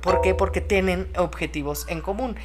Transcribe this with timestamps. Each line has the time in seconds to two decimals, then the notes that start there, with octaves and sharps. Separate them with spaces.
0.07 D#2 B4 C5 E5 A#5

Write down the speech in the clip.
¿Por qué? Porque tienen objetivos en común.